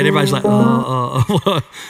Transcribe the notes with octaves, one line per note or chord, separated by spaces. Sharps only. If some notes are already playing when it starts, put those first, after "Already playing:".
Already playing: G3
G#3
A#3